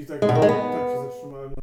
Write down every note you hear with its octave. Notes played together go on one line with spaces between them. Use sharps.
G#3
B2
D#3
G#3
B3